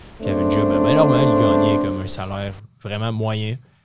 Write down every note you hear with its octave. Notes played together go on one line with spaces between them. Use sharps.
C#3 A3 B3 C4 D4 C5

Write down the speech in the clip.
Puis il avait une job bien normal, il gagnait comme un salaire vraiment moyen,